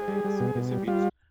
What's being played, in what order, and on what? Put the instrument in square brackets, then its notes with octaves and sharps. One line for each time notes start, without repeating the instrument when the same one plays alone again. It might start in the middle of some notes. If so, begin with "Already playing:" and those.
Already playing: [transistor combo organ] G#4
G3
G3
B2
B2
G3
G3 F4